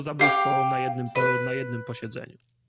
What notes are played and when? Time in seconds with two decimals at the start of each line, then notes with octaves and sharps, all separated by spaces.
0.19 G4 F5 G5 D6
1.15 B4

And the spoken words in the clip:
zabójstwo na jednym, na jednym posiedzeniu